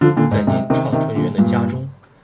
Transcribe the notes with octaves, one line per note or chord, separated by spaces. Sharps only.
D3 F3
A#2 D3
G#2
G#2 C3
C3 D#3
C3 D#3
A#2 D3
G2 A#2